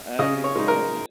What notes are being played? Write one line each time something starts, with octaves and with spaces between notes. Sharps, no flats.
C#3 D#5
C#5
G#3 D#4
A#4